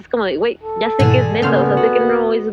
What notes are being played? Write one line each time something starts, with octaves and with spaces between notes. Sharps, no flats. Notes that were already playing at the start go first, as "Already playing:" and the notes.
A4
G#2 B2 D3 E3 G#4
A2 C#3 A#3 B3 C6 F6 G6
F#4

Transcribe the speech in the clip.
es como de, güey, ya sé que es neta, o sea, sé que no es